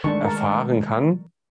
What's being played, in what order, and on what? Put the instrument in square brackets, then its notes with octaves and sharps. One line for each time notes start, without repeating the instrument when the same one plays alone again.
[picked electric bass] D#3 G#3 A3 [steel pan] D4 A5 C#6
[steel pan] A#4 A5